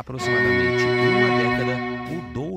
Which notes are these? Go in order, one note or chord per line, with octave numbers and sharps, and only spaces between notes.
B2 F#4